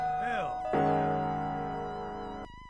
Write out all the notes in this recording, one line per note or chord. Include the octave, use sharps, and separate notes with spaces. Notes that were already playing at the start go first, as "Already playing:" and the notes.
Already playing: D#3 F#5
D#5
F#2 D#3 G#3 C#4 F#5